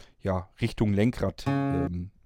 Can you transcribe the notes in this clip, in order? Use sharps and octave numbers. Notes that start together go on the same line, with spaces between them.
C#3